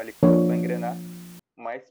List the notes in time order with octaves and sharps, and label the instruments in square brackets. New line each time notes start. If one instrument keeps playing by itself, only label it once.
[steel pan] F3 A#3 D4 C#5